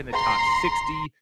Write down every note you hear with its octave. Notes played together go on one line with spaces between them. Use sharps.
A#5 C6